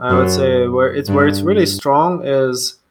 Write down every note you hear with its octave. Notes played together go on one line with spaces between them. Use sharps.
F#2
G2